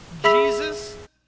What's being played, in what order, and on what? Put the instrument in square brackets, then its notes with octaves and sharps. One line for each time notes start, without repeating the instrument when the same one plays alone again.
[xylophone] G#4 E5 B5 E6 B6 F7